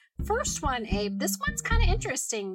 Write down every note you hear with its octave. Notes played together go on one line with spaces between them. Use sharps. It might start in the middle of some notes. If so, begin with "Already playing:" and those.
C#2
E3
A3
G3
D#3
D#1
C3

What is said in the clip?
first one, Abe. This one's kind of interesting.